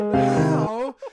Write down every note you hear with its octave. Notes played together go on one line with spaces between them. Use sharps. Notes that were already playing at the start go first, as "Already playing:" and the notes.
Already playing: G#3
C3 F5
D#3